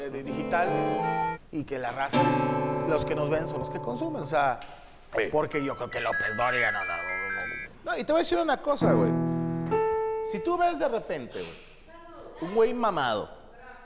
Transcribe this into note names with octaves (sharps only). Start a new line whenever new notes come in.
D2 A3 C4 B4
G1 D3 F#3 D#4 G#4 C5 G5
E3 A#4 A5
B2 D3 C4 C#4 A4
E6
B6
G#6
E6
B6
D7
C7
G6
C#7
B2 E3
A4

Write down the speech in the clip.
de- de digital y que la raza es. Los que nos ven son los que consumen. O sea, Sí. porque yo creo que López Dóriga, no, no, no, no, no. Y te voy a decir una cosa, güey. Si tú ves de repente, güey, un güey mamado